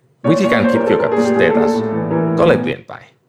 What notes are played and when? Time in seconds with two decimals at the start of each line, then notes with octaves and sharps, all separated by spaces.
0.24 A#2 C#5
0.44 A#2 C#5
0.62 A#2 C5
0.74 A#4
0.80 A#2
0.86 A4
0.99 A#2 A#4
1.12 G#4
1.17 A#2
1.24 G4
1.36 A#2 G#4
1.49 A4
1.55 A#2
1.60 A4
1.74 A2
1.92 E3
2.10 E3 A#4
2.28 A2
2.47 B2